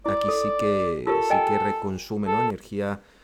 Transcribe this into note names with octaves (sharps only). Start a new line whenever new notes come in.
E4 D5
A4
F4 G4 A4 A#4
D#5 G5 G#5
A4